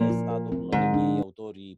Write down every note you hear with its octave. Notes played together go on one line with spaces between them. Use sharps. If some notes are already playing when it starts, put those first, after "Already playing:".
Already playing: A#2 F3
F4
A#4
C4
G#2 D3
D4